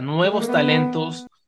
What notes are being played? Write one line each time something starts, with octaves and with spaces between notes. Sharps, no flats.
G#3
A3
A#3
B3